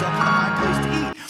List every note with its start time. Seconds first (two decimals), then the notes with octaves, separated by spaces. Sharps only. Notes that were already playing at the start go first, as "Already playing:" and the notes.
Already playing: A#1 G#2 D#3 G#3 D#6 F#6
0.20 C#6 F6
0.58 C#2 C#3 G#3